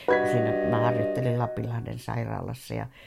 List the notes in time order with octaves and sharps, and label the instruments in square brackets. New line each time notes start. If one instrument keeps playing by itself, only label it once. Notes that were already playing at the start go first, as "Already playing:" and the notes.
[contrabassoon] G2 [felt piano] F#4 G#6 B6 [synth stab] B4 [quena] D#5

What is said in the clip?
kun siinä mä harjoittelin Lapinlahden sairaalassa ja